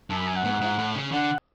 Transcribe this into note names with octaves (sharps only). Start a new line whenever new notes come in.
F#2 A5
B5
G#5
F#5
G#2
G#2
A2
C#3
D3 F#5